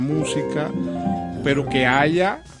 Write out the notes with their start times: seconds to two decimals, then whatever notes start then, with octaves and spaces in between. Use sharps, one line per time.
0.10 C2 C3 G3 G4
0.21 C5
0.27 A#4
0.41 C2 C3 G3
0.74 F2 F3 C4
0.86 D5
0.95 F5
1.05 F2 F3 C4 G5
1.36 A#2 G3 C4
1.67 A#2 G3 C4 G5
1.99 D3 G3